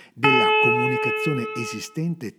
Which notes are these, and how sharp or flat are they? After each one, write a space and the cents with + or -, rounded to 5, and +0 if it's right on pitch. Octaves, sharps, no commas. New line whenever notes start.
A4 -35